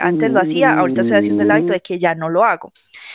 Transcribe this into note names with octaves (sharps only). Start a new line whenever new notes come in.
F3
D#3
C3
F3
D#3
F3
D#3
C3
A#2
G#2
G#2
G#2
D#3
F3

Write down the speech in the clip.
Antes lo hacía, ahorita estoy haciendo el hábito de que ya no lo hago.